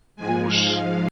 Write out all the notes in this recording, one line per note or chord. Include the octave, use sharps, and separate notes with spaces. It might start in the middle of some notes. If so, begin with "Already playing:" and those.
G#2 F3 G#3 G#5
F5